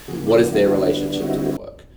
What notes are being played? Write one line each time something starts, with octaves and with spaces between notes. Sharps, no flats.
C#3 F3 A#3 F#4 G#4
F4 G4
E4 F#4
D3 G3 B3 D4
D3 G3 C4 D#4 E4 F#4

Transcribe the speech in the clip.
Mm. What is their relationship to the work?